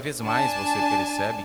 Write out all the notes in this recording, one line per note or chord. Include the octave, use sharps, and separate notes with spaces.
D4 G#5 A5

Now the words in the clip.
vez mais você percebe